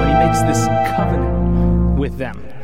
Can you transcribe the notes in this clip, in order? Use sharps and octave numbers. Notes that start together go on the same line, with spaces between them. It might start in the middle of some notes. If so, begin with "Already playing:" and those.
Already playing: A#1 A2 E3 A#3 E5 G5
C2 A#2 F3